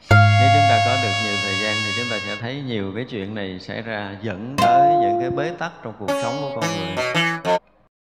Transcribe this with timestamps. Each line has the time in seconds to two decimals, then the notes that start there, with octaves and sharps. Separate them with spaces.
0.11 G#2 C#5 F5
4.58 F4 C5
6.08 C#4
6.62 E3
6.97 B2
7.15 E3
7.45 F2